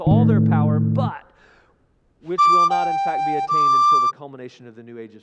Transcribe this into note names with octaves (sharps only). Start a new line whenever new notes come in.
A2 D#3
D6
G5
D6